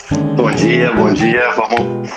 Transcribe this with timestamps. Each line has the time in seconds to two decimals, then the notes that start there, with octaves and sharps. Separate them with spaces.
0.11 D3 D#3 G#3 A#3 C#4 D4
0.55 C3 E3 A3 A#3 C#4 G#4
0.96 A#2 F3 G3 D4 E4 F#4
1.16 B2 D#3 F3 G5
1.37 A4 D#5
1.78 B2 G#3 F4 G4 B4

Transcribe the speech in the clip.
Bom dia, bom dia. Vamos